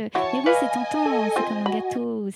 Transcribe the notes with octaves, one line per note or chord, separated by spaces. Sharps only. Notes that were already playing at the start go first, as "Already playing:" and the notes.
E3 E4 F#4 C#5 A5 C#6
B4 D5 D#5 F5 G#5
A4
C4 F4 C5
F#4 B5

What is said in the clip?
euh, mais oui, c'est tentant. C'est comme un gâteau.